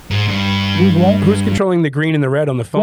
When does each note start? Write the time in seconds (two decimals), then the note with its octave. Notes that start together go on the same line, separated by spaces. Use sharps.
0.11 G#2
0.28 G2